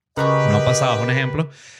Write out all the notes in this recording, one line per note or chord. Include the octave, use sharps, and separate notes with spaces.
C#3 G4 G#4 A#4 B4 C#5 D#5 F#5